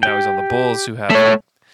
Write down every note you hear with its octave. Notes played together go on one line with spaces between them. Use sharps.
G4 G5
A3 C#5